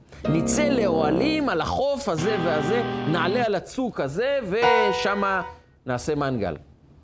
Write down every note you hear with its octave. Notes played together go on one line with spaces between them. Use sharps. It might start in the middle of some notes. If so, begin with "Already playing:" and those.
C2 A#3 C5 D#5
B2 G#3 G4
B4 F#5 A#5